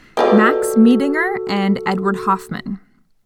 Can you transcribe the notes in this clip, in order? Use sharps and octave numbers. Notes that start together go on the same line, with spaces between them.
G#3 F4 F#4 A4 B4 D5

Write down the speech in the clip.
Max Miedinger and Edward Hoffmann.